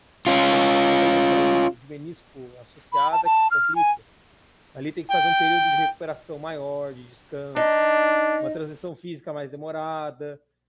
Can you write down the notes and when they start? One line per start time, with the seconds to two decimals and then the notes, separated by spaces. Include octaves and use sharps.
0.27 C#4 F4
2.93 B5
3.12 A5
3.25 A5
3.51 F6
3.75 G#5
5.11 G5
7.56 D4 D#4